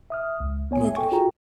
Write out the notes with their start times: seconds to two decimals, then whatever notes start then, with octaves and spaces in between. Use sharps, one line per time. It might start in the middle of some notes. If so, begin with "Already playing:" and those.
0.10 E5 D#6 F6
0.40 C#2
0.71 B3 C#5 G#5
0.85 E5 G#5
0.96 A4 G5 C#6
1.12 F4 F#4 G#4 A4 G5 A#5